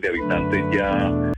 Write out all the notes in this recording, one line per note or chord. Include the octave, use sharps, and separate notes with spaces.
F#2 D3 A3 B4
E2 B2 A3 D4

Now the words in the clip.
de habitantes, ya